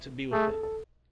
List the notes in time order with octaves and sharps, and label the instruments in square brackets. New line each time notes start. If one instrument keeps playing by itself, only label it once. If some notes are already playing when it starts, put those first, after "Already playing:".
[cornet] A3 [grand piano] G#4
[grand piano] A4
A4